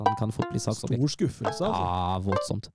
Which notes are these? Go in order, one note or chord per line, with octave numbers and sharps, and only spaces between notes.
G5 B5
F4
A3 D#5 G#5
C5 D5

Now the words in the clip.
Han kan fort bli saksobjekt. Stor skuffelse, altså. Ja, voldsomt.